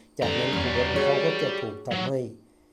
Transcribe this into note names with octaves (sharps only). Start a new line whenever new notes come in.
D3 G3 C4 A#5
E2 C#4
F#4 G#4 C#5
F#3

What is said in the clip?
จากนั้นคูบทของเขาก็จะถูกทำให้